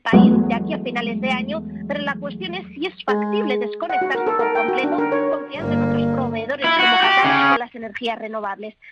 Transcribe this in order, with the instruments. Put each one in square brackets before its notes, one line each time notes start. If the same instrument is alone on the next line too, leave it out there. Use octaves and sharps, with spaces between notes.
[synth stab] E2 F#3 G#3 A3
[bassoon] G#3
[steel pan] F#5
F#4
A#4
A4
A#4
G5
F#4
D4
A#4
C#5
[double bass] G1 A#3
[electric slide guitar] E4
F#4
G4
C#3